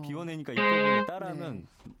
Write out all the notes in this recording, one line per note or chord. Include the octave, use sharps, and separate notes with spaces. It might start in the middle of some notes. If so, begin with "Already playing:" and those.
G#3 C5